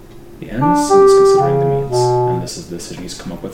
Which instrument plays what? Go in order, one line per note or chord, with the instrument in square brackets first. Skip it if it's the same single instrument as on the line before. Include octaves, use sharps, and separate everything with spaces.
[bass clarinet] D4
G4
C#3
B2